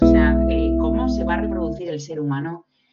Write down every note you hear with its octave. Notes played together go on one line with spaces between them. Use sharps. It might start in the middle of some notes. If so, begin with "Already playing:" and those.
B1 G#3 B3 E4 E5